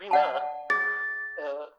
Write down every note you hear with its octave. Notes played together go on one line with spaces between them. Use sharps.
D5 F#5 A5
G#4 A6